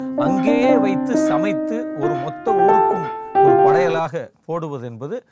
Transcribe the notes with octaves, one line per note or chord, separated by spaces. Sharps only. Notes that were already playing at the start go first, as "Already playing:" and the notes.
Already playing: C4
D4
C4
D4
C4
D4
D#4
F4
G4
G4
A4
A4
G4
F4
G4